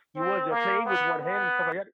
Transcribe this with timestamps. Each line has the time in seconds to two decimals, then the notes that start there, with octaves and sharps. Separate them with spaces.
0.16 C4
0.51 A#3
0.85 B3
1.20 B3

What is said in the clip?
He was uh, playing with one hand and stuff like that.